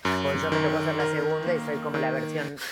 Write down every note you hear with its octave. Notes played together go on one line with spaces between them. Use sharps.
F#2
D#3
A#4
A#3
D#3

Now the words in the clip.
Porque yo me tocó ser la segunda y soy como la versión